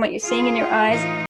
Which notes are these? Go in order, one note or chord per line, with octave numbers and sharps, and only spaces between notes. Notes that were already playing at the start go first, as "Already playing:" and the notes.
F4 G#4
A2 E3 D#4 F4